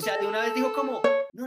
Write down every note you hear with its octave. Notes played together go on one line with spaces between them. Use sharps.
A4
C#5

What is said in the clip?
sea, de una vez dijo como, no,